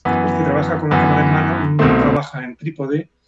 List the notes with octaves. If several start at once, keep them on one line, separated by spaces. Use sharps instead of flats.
F#2 E3 B3
F#2 E3 B3
C2 B2 A3 C4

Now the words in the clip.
el que trabaja con la cámara en mano no trabaja en trípode